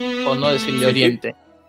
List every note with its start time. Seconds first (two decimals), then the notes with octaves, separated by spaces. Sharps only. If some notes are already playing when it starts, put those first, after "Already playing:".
Already playing: B3
0.44 A3